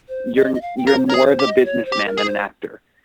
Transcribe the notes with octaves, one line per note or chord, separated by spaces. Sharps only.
C5
D#5
D#5
F5
G5
A#4 F5
C5
A#4 C#5
G#4
A#4
C5
G4
D#5
C#5
C5
G4
A#4
G#4
C5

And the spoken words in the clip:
you're you're more of a businessman than an actor.